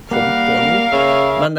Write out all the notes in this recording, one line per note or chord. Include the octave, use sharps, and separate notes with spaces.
G3 A#3 A#4 F5 F#5
C#3 E5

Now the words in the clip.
kom på nå. Men